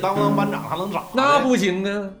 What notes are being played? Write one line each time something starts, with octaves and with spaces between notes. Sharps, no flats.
D#3 G#3 C#4